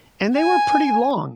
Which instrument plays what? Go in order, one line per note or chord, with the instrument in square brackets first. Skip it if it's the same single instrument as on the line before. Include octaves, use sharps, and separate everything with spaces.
[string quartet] G#5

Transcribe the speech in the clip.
and they were pretty long.